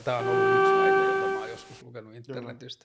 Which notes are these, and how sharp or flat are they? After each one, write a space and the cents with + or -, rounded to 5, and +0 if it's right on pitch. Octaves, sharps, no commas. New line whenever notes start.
G4 -20